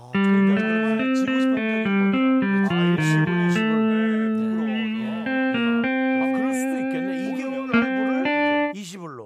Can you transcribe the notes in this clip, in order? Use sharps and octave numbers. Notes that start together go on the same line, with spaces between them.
G3
A3
C4
C4
A3
G3
C4
G3
F3
D#3
F3
A3
C4
A#3
C4
A#3
C4
D4